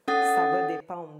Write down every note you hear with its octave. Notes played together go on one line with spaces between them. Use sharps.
C#4 A4 F#5 D#6 A6